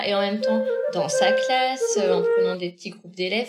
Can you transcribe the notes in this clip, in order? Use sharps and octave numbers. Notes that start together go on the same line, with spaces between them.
D5
C5
C5
A#4
D5
D5
C5
A#4
G#4
A#4
A#4